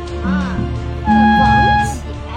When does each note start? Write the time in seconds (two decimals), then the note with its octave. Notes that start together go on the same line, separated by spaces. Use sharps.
0.24 F#3
0.55 A#2 C4
1.07 A3 G#5
1.37 C2 A2